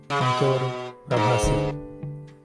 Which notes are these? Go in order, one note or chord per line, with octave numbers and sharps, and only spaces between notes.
C#3
B2
F#2
G#2